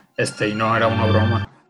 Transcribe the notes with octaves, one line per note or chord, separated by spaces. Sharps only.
F6
G2 A5 D6 G6